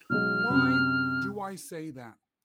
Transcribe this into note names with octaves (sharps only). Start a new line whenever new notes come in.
B1 F#3 G#3 F6
F#2 C3